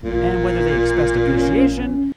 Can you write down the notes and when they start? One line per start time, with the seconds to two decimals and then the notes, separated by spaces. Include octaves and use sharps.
0.03 A1 A#2
1.26 C#4
1.68 C#4